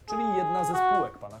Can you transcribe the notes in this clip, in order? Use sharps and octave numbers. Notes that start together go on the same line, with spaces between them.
G#4
F#4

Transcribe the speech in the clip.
czyli jedna ze spółek pana